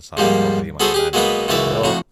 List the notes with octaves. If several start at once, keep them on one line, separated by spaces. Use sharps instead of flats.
G#2 F3 G3 A#3
B3 F#4 G#4 A4 C5 C#5
G4 G#4
F#3 G#3 A#3 B3 D#4 B4
C#2 F#2 E3 C#5 D5 E5
F2 A2 F#4 C#6